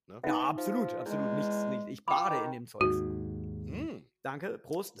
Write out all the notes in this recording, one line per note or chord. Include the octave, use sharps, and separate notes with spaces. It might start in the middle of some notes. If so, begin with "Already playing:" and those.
B3 D#4 E5
F3
E2 G#3
F4 G5 B5 D6
D#3
D#2 G#2 F#4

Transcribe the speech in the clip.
Ne? Ja, absolut, absolut. Nichts, nicht. Ich bade in dem Zeugs. Mm. Danke, Prost.